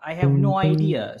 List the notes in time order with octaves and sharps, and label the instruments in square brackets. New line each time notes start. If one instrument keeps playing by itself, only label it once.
[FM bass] C#3
D#3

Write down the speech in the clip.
I have no idea.